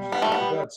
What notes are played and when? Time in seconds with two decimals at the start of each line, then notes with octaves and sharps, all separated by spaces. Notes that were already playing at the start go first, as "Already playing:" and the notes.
Already playing: G3
0.12 B3
0.22 A3
0.32 B3